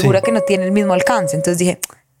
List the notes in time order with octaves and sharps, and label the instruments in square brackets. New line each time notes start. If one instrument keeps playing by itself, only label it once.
[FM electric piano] C#5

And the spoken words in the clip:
segura que no tiene el mismo alcance. Entonces dije,